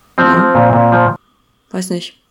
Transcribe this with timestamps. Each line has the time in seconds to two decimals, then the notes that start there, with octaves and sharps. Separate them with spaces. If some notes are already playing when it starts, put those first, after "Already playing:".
0.18 F3 C4
0.36 F3
0.55 A#2
0.73 A#2
0.92 F3